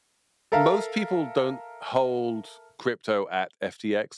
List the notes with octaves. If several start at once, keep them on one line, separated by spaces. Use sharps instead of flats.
A4 A#4 E5 F5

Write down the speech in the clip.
most people don't hold crypto at FTX.